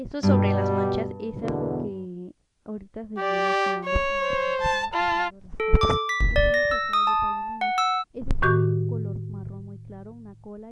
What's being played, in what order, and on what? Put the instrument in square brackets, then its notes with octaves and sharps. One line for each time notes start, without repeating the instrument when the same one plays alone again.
[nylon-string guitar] G2 [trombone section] B2 G3
[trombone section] E2 B2 D3
[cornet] G4 [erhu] D5
[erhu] C#5
[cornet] C5
[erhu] A5
[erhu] F4 [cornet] A5
[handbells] A4
D6
B6
D5
A#6
E6
D#6
A5
F#5
E6
[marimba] A2 D#3 F#4 G4 D6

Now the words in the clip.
esto sobre las manchas es algo que ahorita seguiremos tomando en el siguiente tema pasando las capas. Tenemos el caballo palomino. Este es un color marrón muy claro, una cola